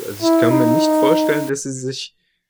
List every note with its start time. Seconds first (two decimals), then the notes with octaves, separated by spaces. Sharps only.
0.22 E4
0.51 D#4